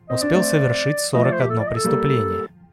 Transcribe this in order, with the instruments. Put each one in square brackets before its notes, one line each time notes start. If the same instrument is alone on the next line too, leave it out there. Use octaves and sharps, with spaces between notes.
[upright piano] C4 [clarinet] D#5
[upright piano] D4 [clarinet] D5
[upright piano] A3 C4 [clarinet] D5
[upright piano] F3 A3 [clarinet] D#5
[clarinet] D5
C5
G4
A4
D5
D#5
A4
[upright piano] G3 A#3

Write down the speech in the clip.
успел совершить 41 преступление.